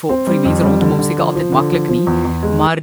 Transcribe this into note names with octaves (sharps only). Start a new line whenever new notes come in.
C4
G3
F2
G3
D3
D3
F3
F3
D3
F3
F3
E2
E2
G#3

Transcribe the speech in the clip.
vir vir die mense rondom hom seker altyd maklik nie, maar